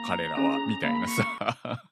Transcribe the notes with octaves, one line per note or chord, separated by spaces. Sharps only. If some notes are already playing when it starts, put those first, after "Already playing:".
Already playing: A#3 A#5
C#4 G#4
A#3 B5
C#6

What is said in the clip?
彼らは。みたいなさ。